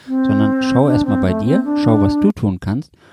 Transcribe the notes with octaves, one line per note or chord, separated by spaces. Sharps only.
C4
D4
C4
A3
C4
D4